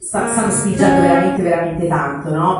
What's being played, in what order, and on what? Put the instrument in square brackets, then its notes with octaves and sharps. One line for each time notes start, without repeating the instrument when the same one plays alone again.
[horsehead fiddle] A#3
C#4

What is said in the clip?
stanno spingendo veramente, veramente tanto, no?